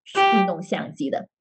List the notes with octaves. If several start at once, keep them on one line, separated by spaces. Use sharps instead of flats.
G4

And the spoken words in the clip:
运动相机的。